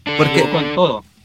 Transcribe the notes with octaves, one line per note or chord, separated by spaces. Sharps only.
D4 A4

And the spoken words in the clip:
porque, con todo.